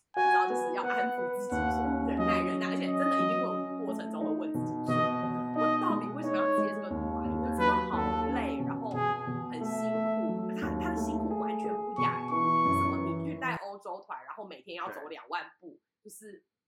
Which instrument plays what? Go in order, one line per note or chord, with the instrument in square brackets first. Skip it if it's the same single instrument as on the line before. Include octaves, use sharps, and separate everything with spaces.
[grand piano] F#4 [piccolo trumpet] G#5
[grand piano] B3
[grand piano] B3 [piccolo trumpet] F#5
[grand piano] B4
[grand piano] D#2 [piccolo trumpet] F#5
[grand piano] C#4
[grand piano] F#3 [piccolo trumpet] D#5
[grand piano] C#4
[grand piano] C#4 [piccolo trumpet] D#5
[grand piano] F#3
C#4
A3
D#4
B2
[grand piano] B2 [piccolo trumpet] D#5
[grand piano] B2
[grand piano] D#4 [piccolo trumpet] D#5
[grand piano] G#3
[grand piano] D#4 [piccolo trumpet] C#5
[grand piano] G#3
D#2
D#2
[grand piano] F#3 [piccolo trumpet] B4
[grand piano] D#2 [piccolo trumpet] A4
[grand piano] C#4
B2
[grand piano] B2 [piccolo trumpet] G#4
[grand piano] B2
[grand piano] A3 [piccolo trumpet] E5
[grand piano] A3
F#3
D#2
A3
G#4
G#4
[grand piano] B2 [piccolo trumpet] C#6
[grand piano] E3 [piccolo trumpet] C#6
[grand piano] F#2
E3
E3